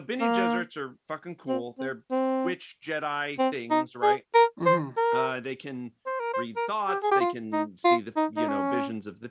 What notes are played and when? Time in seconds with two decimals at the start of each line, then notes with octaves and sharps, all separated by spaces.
0.20 A#3
1.48 C4
1.79 C4
2.11 C4
3.39 C4
3.70 D#4
4.03 G#4
4.34 A#4
4.66 C5
4.97 A#4
6.07 C5
6.20 A#4
6.33 C5
6.56 A#4
6.88 G4
7.03 G#4
7.11 G4
7.20 F4
7.52 D#4
7.84 F4
8.16 D#4
8.37 D#4
8.48 C#4